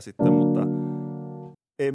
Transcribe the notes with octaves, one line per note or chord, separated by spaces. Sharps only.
D3 F#3 A#3 D4